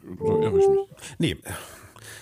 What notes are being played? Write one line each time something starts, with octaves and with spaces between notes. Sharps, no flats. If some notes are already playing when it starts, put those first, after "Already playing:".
D#2 D#3 A4
G4